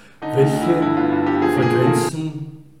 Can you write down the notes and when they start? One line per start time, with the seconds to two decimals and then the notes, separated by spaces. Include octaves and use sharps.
0.22 D3 D#4
0.38 D2 D#4
0.53 D2
0.62 E4
0.67 D2
0.82 G2 E4
0.97 B3 F4
1.12 G2
1.26 B3 G4
1.42 F3 G#4
1.57 A#3
1.62 G#4
1.72 A#2
1.82 A#3 A4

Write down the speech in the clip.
welche Frequenzen